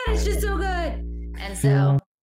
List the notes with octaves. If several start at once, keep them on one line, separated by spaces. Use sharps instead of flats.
A#1
C#3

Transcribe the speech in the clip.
It's just so good. And so,